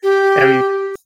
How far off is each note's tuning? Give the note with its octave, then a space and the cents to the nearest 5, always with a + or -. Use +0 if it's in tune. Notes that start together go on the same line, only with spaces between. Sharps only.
G4 -5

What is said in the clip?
and